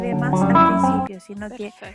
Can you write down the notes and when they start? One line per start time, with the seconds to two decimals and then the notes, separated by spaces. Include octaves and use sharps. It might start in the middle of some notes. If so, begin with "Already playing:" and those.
Already playing: F#3
0.12 D3
0.33 F#3
0.41 F#2 G3
0.55 E4
0.69 F#2
0.83 C4